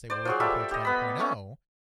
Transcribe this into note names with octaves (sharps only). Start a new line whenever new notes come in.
C5 D5
F3 F#3 G#4
G3 F4 A4 E5
G4 D#5
B3 B5
A3 C#4